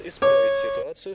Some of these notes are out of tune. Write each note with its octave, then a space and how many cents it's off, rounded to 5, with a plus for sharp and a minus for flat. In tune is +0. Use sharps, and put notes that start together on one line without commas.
C#5 -10 D6 +0